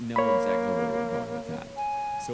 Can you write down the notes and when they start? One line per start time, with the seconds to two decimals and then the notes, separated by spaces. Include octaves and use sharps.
0.16 A#3 C#5 B5
1.77 G#5